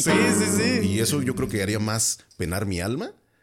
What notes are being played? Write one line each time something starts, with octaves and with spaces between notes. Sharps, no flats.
G2 F#3 G#3 A3 D#4